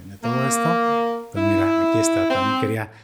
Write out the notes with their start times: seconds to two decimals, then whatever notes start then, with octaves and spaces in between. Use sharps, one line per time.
0.24 A#3
1.36 E4
2.30 C4